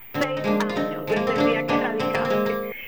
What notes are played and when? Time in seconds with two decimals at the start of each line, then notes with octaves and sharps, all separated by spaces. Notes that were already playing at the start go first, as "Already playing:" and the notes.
0.14 D3 C4
0.37 D#4
0.44 F3 G#3 A#3 D4
0.69 F4
0.76 D3 C4 D#4
1.07 F3 G#3
1.16 A#3
1.27 C4
1.36 D3 A#3 D4
1.68 G#3 A#3 D4
1.99 D3 C4
2.15 A#3
2.25 C4
2.30 G#3 A#3
2.46 A#3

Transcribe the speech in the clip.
6 años desde el día que radicaste.